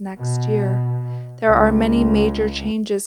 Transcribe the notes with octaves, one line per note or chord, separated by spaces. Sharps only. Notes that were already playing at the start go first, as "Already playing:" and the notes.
B2
C#2